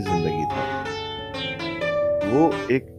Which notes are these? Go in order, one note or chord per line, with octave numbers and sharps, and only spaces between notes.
G#4
C3
A4
C4
E4
D5
D4
G3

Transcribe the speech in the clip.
زندگی تھا۔ وہ ایک